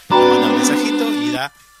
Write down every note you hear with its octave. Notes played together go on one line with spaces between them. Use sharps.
G#3 B3 C4 D4 F#4 G5 A#5 B5